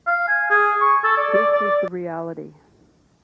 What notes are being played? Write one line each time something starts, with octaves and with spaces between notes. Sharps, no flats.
F5
G#5
G#4
C#6
A4
D5
D5
D5